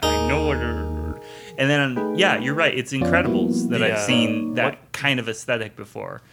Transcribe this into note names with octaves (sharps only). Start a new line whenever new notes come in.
D#2 D#4 G#4 A#4 G#5
A3 D#4 G#4 B4 G5
F2 B3 C#4 F4 D5
F3 G3 A#3 B3 E4 F#4
A#3 D#4 C#5 D5